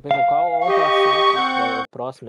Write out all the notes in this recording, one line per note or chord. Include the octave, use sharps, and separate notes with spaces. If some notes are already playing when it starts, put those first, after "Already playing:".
F5
G4 D#5 C#6
C4 F#5 G6